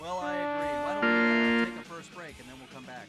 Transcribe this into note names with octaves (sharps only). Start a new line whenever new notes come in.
D4
A#3 F4